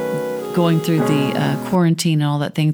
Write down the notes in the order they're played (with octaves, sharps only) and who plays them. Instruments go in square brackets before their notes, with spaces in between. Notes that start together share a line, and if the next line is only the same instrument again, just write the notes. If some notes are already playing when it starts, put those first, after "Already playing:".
Already playing: [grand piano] D#3 F#3 A3 C#4 F#4 [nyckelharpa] B4
[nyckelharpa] G#4
[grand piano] B2 G#3 C#4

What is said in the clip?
going through the uh, quarantine and all that thing.